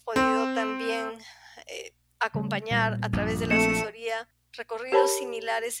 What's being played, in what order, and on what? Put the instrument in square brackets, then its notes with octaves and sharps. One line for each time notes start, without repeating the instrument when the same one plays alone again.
[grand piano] C4
[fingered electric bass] C#3 G3 A3
A#2 G3 B3
[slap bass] A#1 [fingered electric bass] G2
[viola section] A3 [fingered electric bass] C4 [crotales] C#7 E7
[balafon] G4 A#4 C#5 A5 B5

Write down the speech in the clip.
podido también eh, acompañar a través de la asesoría recorridos similares